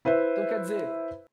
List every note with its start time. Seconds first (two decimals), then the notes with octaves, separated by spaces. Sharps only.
0.05 E4 B4 C5 E5